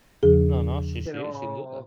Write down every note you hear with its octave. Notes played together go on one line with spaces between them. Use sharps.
E2 C#3 F3 G#4